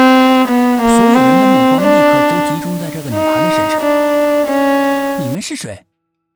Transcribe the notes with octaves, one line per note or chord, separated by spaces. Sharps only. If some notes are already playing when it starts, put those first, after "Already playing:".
Already playing: C4
B3
A#3
C4
D4
D#4
D4
C#4